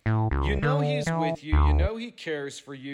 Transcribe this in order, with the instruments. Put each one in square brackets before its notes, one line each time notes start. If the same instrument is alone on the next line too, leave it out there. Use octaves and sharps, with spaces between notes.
[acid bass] A2
C#2
D3
E3
D2